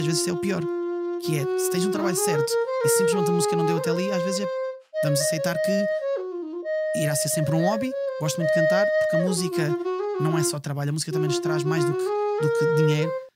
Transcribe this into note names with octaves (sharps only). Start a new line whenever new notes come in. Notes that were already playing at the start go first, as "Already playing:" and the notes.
Already playing: F4
F#4
F4
F4
F#4
D#4
F4
F#4
G#4
A#4
A#4
C5
A#4
G#4
C5
A#4
C5
C5
D#5
C#5
D#5
C#5
D#5
C#5
F#4
F4
D#4
F4
D#5
D#5
C#5
D#5
C#5
C5
C#5
C5
C5
D#5
C#5
G#4
F#4
F4
F4
F4
F#4
G#4
F#4
F4
F#4
F4
F4
F#4
F4
F#4
G#4
A#4
A#4
C5